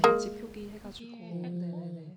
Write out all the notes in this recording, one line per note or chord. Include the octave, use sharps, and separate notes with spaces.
G#3 A#3